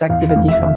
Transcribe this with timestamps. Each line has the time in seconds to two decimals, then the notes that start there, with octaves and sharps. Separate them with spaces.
0.09 E2 F5
0.29 F5
0.36 F1
0.48 E5